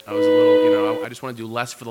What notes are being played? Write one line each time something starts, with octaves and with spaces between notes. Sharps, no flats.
D#4 B4